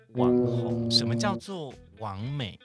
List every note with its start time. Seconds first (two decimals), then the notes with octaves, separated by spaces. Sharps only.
0.16 B2
0.44 A#2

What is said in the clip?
网红？什么叫做网美？